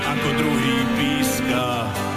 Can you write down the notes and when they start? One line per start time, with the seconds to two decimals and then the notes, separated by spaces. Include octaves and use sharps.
0.16 A#3
0.53 A#3
0.91 C4
1.22 A#3
1.28 C4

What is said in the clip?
ako druhý píska